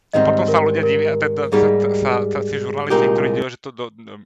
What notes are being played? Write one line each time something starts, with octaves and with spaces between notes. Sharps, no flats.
G#2 D#3 G3 C4 D#5
A#4
A#4
G#2 G3 A#3 D#4 G4 G#4
C2 A#2 G#3 D#4 G4 A#4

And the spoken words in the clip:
potom sa ľudia divia, teda sa, sa, sa si žurnalisti niektorí divia, že to do,